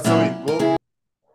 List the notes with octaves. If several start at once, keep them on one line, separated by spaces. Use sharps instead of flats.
A#2 F#3 B3 C#4 E4
A#4
C#3 E3 E4 G#4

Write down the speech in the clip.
So I mean, well,